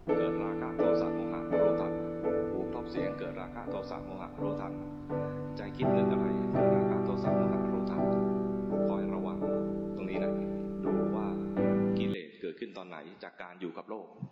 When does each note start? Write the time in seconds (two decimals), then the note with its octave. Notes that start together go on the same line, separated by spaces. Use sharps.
0.07 E3 B3 D4 A4 D5
0.79 E3 B3 D4 A4 D5
1.50 E3 B3 D4 A4 D5
2.22 E3 B3 D4 A4 D5
2.94 D3 B3 D4
3.66 D3 B3 D4
4.38 D3 B3 D4
5.09 D3 B3 D4
5.82 B2 G3 E4 G4 D5
6.53 B2 G3 E4 G4 D5
7.25 B2 G3 E4 G4 D5
7.97 B2 G3 E4 G4 D5
8.69 E3 G3 D4 A4 D5
9.41 E3 G3 D4 A4 D5
10.12 E3 G3 D4 A4 D5
10.84 E3 G3 D4 A4 D5
11.56 A2 E3 G3 B3 D4